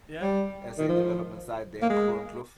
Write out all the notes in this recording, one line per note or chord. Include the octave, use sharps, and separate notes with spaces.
G3
D#3
F3
A#3
G#3